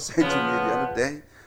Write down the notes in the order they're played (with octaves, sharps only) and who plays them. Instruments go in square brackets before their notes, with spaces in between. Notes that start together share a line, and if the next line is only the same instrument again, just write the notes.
[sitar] C#3 F3 B3